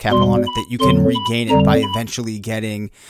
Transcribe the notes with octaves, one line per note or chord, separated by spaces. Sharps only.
E2 B2 G3 C6
B5
F2 D3 F#3 C6
B5
F2 D3 G3 A#5
B5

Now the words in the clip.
capital on it, that you can regain it by eventually getting